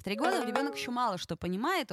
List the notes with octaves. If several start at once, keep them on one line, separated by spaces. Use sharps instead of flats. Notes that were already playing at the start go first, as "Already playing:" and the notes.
C#5
B3
A#3 B4
B3
C#4 A#4
G#4